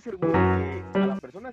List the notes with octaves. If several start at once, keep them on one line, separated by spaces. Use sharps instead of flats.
E3
F#2 F#3
G3